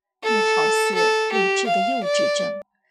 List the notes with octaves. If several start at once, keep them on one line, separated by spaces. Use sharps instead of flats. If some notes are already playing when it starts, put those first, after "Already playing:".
A4
A4
G4
F5
D5